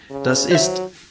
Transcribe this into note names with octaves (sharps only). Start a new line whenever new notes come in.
C#3
F#3 C5 E5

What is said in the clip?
das ist